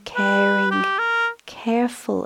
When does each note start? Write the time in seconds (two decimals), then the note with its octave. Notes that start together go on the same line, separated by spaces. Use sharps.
0.16 B4
0.71 G4
0.99 A#4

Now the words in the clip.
caring, careful